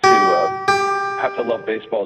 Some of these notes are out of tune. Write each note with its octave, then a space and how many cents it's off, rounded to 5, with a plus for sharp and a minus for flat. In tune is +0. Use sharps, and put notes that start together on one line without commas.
G4 -30
G4 +15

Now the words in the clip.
to uh, have to love baseball